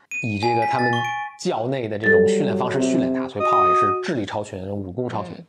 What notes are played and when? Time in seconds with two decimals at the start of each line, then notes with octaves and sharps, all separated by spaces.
0.11 D#7
0.43 G#5
0.62 B6
0.79 A6
0.93 C#6
1.05 D7
2.04 F#3 G3 A4 A6
2.75 C3
3.40 F#4 D#5